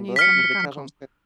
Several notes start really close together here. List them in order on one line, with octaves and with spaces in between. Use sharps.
B6 F6 C#7